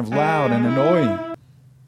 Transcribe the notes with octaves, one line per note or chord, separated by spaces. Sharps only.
G#3
E4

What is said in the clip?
of loud and annoying.